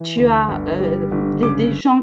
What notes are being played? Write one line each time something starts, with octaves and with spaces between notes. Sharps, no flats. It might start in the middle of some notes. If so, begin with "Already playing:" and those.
Already playing: E3
D2
G1
G3
G1
C#3 D6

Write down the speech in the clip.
tu as euh, des, gens